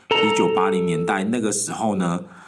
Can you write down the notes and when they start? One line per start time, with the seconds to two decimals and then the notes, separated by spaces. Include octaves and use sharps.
0.11 A4 A#5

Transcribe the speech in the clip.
一九八零年代那个时候呢。